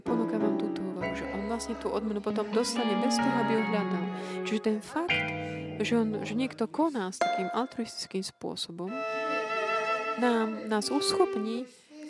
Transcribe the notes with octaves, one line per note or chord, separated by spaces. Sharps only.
E3 F3 D4 E4 G#4 B4
C#3 F#3 D4 E4 G4 G#4
C#2 B4 E5 B6 C#7 F7
G#3
A#3 B4
G#4 D5
C#3 G3 A#4
F#3 C#6
G2 D#3 A3 B4 F5 G5
F5
A4 E5
G4